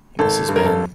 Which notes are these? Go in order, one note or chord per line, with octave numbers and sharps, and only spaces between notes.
G#1 A4
G2
A#4
A4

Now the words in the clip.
This has been